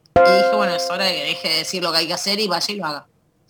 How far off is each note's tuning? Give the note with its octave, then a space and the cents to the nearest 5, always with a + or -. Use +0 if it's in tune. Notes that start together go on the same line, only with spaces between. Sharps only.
C5 +0 F5 +0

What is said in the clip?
Y dije, bueno, es hora de que deje de decir lo que hay que hacer y vaya y lo haga.